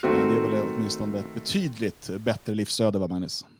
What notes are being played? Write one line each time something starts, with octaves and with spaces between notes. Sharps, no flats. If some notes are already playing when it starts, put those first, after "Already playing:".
D#3 A3 C4 F#4